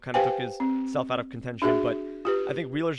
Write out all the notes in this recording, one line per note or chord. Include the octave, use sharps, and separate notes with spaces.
G4 B4 C5 F5 G5 G#5
C4
D4 F#4 G#4 E5
F4 G4 B4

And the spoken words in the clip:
kind of took himself out of contention, but I think Wheeler's